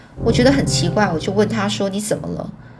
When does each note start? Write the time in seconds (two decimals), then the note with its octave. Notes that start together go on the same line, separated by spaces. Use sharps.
0.19 F1 D2
0.62 C3
1.10 A#1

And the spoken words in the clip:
我觉得很奇怪，我就问他说：‘你怎么了？’